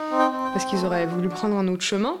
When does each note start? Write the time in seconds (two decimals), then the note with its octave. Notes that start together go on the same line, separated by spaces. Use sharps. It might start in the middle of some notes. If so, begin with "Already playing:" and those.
Already playing: D#4
0.11 C4
0.19 G5
0.32 C4
0.45 G5
0.52 C4
0.71 A3
0.91 F#4
1.10 D4
1.31 F#4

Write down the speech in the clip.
Parce qu'ils auraient voulu prendre un autre chemin.